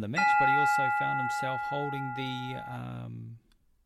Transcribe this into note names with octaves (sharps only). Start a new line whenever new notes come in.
G#5 F6 B6 E7